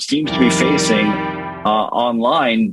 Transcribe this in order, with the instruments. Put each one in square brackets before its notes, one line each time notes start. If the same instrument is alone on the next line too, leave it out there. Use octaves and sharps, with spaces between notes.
[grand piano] C2 F2 [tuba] D#3 [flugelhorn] G3 [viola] A#4 D5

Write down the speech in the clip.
seems to be facing uh, online,